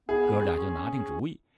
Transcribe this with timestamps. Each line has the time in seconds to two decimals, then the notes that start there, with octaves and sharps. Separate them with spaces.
0.09 B3 G#4
0.35 C#4
0.41 C4
0.57 C#4
0.74 C#4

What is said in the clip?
哥俩就拿定主意。